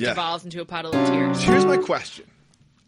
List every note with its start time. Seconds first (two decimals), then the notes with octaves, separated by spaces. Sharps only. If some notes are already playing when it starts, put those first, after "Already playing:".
0.92 C3 F#3 C#4 D4 F4
1.48 D3 G3 F#4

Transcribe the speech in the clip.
Yeah. devolves into a puddle of tears. Here's my question: